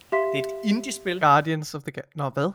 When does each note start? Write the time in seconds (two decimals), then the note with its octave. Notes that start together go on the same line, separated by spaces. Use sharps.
0.12 G4 E5 F5 C6 B6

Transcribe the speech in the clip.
Det er et indie-spil, Guardians of the Ga- Nå, hvad?